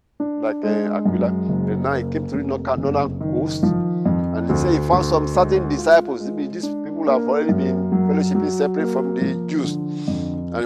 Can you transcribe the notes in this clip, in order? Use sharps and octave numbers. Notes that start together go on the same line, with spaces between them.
D4
G#3
F#2
F#1
A#3
F1
F#1
D#3
F3
F2
D2
D2
G#3
F4
G#3
D4
A#3
F#2
F#3
F#3
A#3
F3
D3
F2